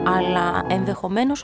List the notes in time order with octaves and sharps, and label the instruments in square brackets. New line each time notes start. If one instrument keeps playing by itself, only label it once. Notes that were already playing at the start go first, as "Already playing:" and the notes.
Already playing: [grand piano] D2 D3 F3 B3 G#5
A5
G#5
B2 A3 G#5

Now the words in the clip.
αλλά ενδεχομένως